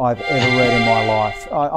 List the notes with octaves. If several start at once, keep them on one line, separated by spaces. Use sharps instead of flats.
G4 F5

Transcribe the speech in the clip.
I've ever read in my life. I,